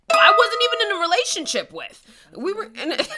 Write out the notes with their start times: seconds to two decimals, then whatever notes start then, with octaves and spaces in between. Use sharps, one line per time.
0.10 E5 D#6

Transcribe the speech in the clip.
I wasn't even in a relationship with. We were in a,